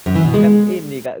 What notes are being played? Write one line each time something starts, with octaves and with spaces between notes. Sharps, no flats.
F#2
E3
B2
G#3